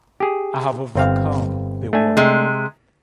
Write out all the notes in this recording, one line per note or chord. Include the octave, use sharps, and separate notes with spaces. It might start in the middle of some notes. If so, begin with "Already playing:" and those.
G4 G#4
G1 C4 F5
A3 D4 G#5
C3 G#3